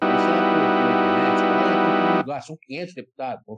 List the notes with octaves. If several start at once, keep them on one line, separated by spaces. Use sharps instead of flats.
G3 B3 D#4 E4 F#4